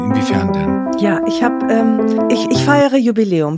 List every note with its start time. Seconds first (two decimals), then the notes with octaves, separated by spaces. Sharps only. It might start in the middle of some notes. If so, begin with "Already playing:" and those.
Already playing: B3
0.10 C4
0.30 G3
0.48 G3
0.67 C4
0.86 E4
1.04 E4
1.23 E4
1.42 C4
1.61 C4
1.80 C4
1.99 A3
2.18 E4
2.36 E4
2.55 C3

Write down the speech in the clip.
Inwiefern denn? Ja, ich habe, ähm, ich, ich feiere Jubiläum.